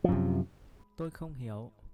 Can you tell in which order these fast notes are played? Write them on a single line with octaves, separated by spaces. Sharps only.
F3 F#2 C3